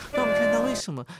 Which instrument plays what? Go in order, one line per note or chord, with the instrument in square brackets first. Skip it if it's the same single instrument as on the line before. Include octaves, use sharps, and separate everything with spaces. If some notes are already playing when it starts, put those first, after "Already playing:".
[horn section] C3 F3 G#3 D4 D5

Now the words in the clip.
那我们看到为什么？